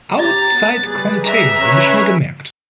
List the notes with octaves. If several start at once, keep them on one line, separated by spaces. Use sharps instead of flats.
G4 A#5 A6
B3
G3 G#4 B4
E5 A#5
C#4 B4 C#5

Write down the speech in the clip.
Outside Contain, habe ich mir gemerkt.